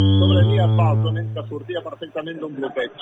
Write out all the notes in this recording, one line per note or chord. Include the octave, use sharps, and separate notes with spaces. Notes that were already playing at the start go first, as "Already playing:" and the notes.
Already playing: G2
A2